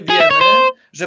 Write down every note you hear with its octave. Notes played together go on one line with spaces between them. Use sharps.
G#4
E5
C#5
C5